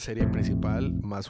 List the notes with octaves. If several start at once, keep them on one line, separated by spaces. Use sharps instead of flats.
A#1 F2 A2 C3